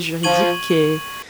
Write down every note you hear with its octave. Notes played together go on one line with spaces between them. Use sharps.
F3 C#6 G#6 D#7 F#7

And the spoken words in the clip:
juridique qui est